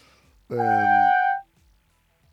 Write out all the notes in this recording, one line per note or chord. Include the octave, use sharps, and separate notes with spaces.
F#5 G5